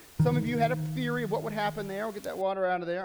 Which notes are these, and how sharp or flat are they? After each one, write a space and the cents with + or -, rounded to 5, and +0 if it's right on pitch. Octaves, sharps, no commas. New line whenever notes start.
D#3 +10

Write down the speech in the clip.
some of you had a theory of what would happen there. We'll get that water out of there.